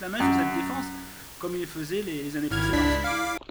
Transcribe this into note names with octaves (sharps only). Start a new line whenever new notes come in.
F#2
G#1 E4 F6 G#6
C#2 D4 B6
F5 D6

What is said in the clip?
la main sur cette défense comme il faisait les, années précédentes.